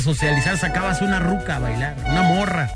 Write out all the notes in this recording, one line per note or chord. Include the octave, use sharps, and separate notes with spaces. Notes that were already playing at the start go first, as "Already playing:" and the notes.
D3 A3 A5
A2 F#3 B3 F#5
B2 B3
D3 A3
D3 A3 F#5